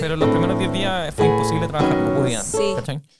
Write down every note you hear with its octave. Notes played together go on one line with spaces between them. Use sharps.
A2 A3 C4 D4 B4
A2 G#4 B4 F#5 G#5
D#3 F#3 B3 C#4 D#4
A4 C#5